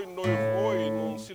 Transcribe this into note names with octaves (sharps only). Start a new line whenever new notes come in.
A2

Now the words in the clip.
e noivou e não se